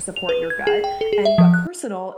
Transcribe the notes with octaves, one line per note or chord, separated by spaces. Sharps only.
F7
B4
G#6
G#4
G5
A4
G#4
E5
F3
F#6